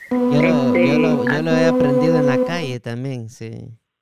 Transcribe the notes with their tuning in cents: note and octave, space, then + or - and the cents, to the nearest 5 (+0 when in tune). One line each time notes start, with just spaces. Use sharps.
B3 +0
B3 +35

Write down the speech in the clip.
yo, lo, yo, este, lo, yo lo he aprendido en la calle también, sí.